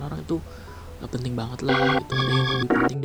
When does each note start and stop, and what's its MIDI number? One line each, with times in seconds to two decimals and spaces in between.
1.69 1.98 60
1.69 1.98 67
1.69 1.98 71
1.69 1.98 77
1.69 1.98 85
2.12 2.62 48
2.12 2.62 85
2.12 2.62 86
2.12 2.62 92
2.70 2.87 59
2.70 2.87 61
2.70 2.87 63
2.70 2.87 64
2.70 2.87 66
2.70 2.87 70